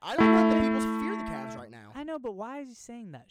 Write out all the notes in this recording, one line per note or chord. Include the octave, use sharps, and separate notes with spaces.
A3 E4